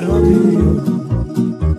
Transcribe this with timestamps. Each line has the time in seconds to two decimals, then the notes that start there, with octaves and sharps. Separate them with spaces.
0.03 F4
0.06 C4
0.10 A4
0.14 G#4
0.17 G#3